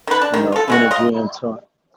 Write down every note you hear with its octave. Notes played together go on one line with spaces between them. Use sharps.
D#3 B4
D4
D#3
F4 A4
E3 G#3 F#4
F4 D#5